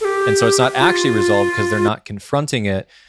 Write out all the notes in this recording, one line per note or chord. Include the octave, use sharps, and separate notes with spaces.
A4
G4
F4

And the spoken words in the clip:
And so it's not actually resolved because they're not confronting it.